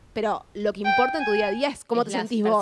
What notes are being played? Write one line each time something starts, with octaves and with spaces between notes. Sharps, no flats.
G5
G#5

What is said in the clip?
Pero lo que importa en tu día a día es cómo Es te sentís vos.